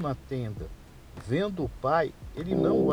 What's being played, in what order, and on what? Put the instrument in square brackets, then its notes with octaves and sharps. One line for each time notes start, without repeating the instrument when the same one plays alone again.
[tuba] C2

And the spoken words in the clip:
na tenda. Vendo o pai, ele não o